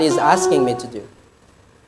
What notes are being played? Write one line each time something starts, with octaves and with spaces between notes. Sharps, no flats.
F4
F#4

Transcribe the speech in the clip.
is asking me to do?